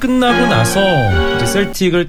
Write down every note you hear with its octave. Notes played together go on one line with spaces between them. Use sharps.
F3 A#3 C#4 G#5
G5
G3 A#3 C#4 F#5